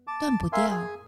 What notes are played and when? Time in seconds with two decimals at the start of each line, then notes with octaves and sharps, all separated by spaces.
0.07 A5 D6
0.53 A#4 E5 F5 G#5 C6
0.71 G#4 G#5